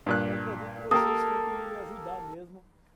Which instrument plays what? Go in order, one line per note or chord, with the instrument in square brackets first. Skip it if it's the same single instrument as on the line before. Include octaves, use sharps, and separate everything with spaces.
[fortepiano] G2 A#2 F#6
[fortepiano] A#3 G4 A#4 [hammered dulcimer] A4 [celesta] D#6